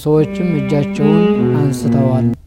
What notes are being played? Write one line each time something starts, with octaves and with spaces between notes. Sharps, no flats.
G3
G#3
B2
A#2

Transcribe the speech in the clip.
ሰዎችም እጃቸውን አንስተዋል